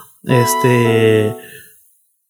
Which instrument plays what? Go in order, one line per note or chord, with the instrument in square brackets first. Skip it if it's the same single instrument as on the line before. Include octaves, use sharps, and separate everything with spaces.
[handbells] B3 F#4 A4 E5 [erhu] B5
[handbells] B3 F#4 A4 E5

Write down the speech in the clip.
Este.